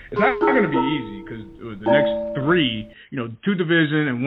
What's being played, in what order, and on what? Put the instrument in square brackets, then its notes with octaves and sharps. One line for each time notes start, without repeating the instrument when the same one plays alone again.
[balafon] G#4 C6
[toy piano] D4 E4 E6 [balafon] G#4
[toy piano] E4 A#4 A#5
[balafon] A3 [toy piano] E4 D5 A#5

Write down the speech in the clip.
It's not going to be easy because the next three, you know, two division and